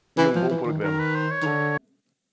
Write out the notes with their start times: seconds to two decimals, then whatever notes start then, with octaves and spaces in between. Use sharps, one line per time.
0.18 E3
0.35 F3
0.50 E3
0.66 D#3
0.83 D#3 A#4
0.99 B4
1.15 C5
1.31 C#5
1.42 D#3
1.47 D3